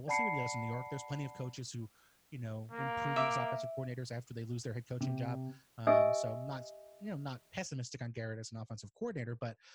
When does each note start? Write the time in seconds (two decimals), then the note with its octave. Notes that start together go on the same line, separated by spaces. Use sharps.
0.08 D5 F#5 A5 B5 C7 C#7
2.71 A#3
3.16 E5 D6
5.01 C3
5.87 G4 D#5 E5 G#5 D#6 E6